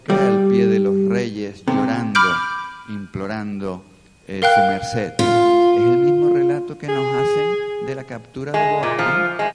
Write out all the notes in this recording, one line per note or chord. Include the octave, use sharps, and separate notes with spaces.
G3
C3
B5 D6 F6 G6 D7
A#4 F5 G5 F#6
F4
G#4
G#3
A#2
F3
G#3